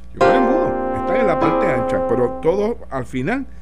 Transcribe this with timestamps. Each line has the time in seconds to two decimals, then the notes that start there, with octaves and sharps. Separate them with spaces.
0.21 A#3 C4 D4 F4 G4 C5
1.41 E4 G#4 D5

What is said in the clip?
igual embudo, están en la parte ancha, pero todo al final